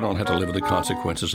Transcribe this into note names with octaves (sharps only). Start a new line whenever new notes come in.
B3 A#4 C#5
D#5
D4 G#4
B3 A#5